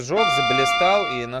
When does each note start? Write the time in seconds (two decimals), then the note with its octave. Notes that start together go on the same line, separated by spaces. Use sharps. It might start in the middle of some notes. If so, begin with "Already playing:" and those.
0.17 F5 D6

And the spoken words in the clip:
сжег, заблистал, и на